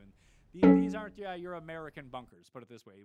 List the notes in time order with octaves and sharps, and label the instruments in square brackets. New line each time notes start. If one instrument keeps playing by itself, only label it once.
[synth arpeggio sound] B1 F#3 C#4 A4 B6